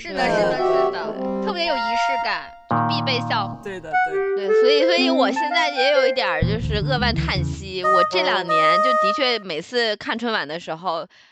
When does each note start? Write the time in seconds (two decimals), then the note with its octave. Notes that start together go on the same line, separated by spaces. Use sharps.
0.20 F2 G#2 G#3
0.56 F#4 G4 E5
1.01 E3 G#3 A3
1.13 G3 C4
1.67 F5 A#5
2.71 A#2 D#3
3.93 F#5
4.11 G4
4.47 A4
4.80 C5
4.98 C4
5.36 A5
5.51 F5
5.76 G5
5.95 C5
6.42 E1 A#2 E3
6.59 A1 D2
6.82 D3
6.98 D2 G#3
7.14 C#2 D3 E3
7.35 E2 C#3 E3
7.84 D#5
8.12 F#3
8.48 D#5